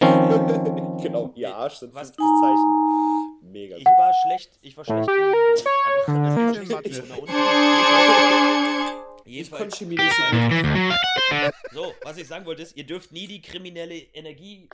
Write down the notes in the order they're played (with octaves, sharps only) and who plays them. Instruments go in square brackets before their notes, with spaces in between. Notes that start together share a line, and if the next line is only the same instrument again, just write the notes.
[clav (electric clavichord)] D#3 F3 C4 C#4
[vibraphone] D#4 G#5 A#5
[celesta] F#5
[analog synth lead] A2
G4
A#4
C#5
D3
A#3
[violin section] D4 G#4 C5 G#6 C#7
[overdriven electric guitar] G4
A#4
A#2
E3
D2
F#3
F5
F#5
C5
D3